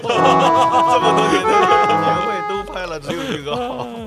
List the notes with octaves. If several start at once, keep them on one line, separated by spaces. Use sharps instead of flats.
F#2 E3 F#4
E4
E4
F#2 E3 F#4
A4
G#4
F#4
G#4
G#2 E3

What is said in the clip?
这么多年的年年会都拍了，只有预告，